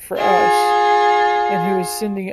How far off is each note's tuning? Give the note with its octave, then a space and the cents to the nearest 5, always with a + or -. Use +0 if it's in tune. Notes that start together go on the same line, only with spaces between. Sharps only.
F4 +30 G#4 +0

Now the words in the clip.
for us and who is sending